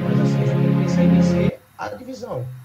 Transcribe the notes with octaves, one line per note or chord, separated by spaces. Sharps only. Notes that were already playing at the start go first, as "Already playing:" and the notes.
Already playing: C#3 F3 G#3
F2 C#3 F3 G#3